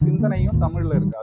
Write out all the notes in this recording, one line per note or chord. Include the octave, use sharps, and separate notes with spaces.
D3 E3 F#3
D3 A#3
G1 C2
G#1 D#2 A#2
G1
A1 D#3 F#3 G3